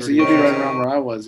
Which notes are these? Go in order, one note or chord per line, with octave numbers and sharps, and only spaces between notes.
C3 D#3 C#5 C#6 D7